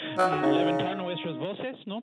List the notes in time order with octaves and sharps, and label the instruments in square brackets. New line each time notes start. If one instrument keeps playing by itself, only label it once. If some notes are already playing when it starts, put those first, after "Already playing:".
Already playing: [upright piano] D#4
[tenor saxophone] F#3
[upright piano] F#4
[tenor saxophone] C#3 [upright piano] D#4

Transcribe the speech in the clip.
mm, levantar nuestras voces ¿no?